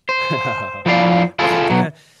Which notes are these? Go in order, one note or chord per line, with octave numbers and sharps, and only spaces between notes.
C5
F3 E4 D5 F5
E4 F4 G#4 A4
B2 F#3